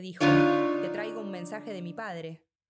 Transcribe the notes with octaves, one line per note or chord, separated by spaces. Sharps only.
D3 D4 D#4 F4 C#5